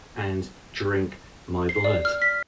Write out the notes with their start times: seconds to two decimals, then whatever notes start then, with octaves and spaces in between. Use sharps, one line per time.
1.69 C7
1.84 D5
2.05 F6
2.22 B6